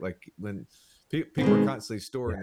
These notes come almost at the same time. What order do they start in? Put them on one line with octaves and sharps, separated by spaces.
C4 B2 D#3 G#3